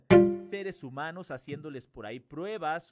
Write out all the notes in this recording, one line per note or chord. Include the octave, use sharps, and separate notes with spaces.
G3 F4